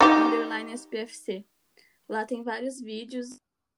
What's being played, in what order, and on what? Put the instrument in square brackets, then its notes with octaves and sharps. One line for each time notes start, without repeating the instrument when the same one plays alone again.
[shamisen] D#4 G4